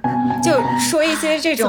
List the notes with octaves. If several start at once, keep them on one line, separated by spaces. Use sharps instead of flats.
B2 G#5
B2
G#5
B2
A#5
B2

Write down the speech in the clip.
就说一些这种。